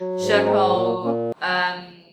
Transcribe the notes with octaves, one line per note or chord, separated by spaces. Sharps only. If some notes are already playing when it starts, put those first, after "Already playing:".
Already playing: F#3
G#2
C#4
G#3 C4 D#4
G#3
A#2
A#3
A#2
A#3 C#4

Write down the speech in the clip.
Shekou, um,